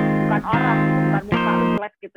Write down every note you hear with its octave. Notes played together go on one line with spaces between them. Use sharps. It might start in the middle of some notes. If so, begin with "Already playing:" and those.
Already playing: D#3 G#3 C4 F4
D#3 G#3 C4 F4
F3 A#3 D#4 C5